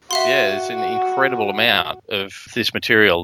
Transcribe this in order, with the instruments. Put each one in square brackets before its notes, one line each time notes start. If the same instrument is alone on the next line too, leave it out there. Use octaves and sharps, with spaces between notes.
[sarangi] F#4 [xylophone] E5 F5 C6